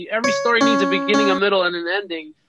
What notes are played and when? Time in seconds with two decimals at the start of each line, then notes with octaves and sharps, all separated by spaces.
0.24 C#5
0.61 C#4
1.14 C#4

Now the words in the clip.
Every story needs a beginning, a middle, and an ending.